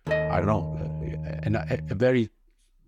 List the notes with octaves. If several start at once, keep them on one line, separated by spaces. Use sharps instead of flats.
D#2 A4 D#5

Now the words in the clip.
i don't know uh, a, a, very